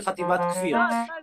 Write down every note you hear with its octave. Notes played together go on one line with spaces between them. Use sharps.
F3
F3
F#3
A#3
A#3